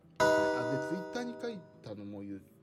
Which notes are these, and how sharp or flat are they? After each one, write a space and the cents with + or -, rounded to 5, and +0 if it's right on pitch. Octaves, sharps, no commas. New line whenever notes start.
D#4 +15 G4 +0 B4 -5